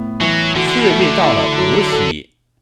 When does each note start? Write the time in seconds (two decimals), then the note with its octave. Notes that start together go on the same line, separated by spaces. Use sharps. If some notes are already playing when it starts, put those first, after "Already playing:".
Already playing: A2 B3
0.21 E3 F#3
0.55 D3 F#4
0.68 D3
0.78 B2
0.90 A3
1.01 D3
1.24 E4
1.58 F#3
1.92 A4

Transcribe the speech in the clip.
次日到了无锡，